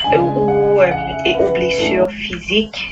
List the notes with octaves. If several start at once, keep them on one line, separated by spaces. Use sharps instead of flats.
C#3 G#3 D4 G#5
F#5
F#5
E5
B4
B4
A2 E3 G#3 D4 F#4 A4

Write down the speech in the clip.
ou, et aux blessures physiques.